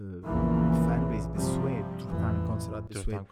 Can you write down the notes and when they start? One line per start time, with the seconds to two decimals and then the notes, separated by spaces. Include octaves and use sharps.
0.26 A#1 E2 C#3 E3 A#3
1.34 G2 C3 F3 G3
2.07 A1 F2 E3